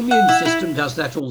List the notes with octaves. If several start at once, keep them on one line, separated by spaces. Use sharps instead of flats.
F#5
E4
E4